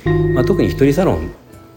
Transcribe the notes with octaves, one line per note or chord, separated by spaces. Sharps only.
G1 D#3 F4 F#4 C6 A#6